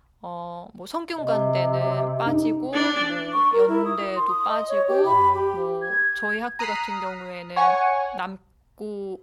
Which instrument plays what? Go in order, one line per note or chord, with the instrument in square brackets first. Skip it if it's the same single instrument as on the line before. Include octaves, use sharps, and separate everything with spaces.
[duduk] C3 [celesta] D#5
[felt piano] D#4
[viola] D4
[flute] C#6
A#4
E4
D#6
C6
D#6
D#5
C#5
G4
B5
G4
[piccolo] G#6
[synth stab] A#5 D#6 F6 F#6 B6 C7
C#5 F#5 G#5 C#6